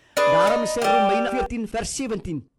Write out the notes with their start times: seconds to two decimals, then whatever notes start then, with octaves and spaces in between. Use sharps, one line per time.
0.17 D4 G#4 B4
0.47 D#4
0.82 G3 G4